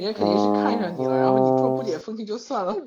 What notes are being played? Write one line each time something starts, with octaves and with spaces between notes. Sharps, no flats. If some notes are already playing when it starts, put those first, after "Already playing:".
G#2
C3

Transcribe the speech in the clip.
人家肯定是看上你了，然后你做不解风情就算了。